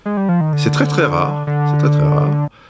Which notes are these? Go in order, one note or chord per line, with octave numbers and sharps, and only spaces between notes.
G#3
G3
F3
D#3
D3
D3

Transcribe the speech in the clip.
C'est très très rare, c'est très très rare,